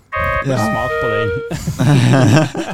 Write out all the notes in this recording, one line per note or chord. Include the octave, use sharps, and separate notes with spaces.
C5 C#5 D#5
D#5 G5
A#4